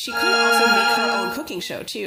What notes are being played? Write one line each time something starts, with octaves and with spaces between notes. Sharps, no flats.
A#3 G#5 F6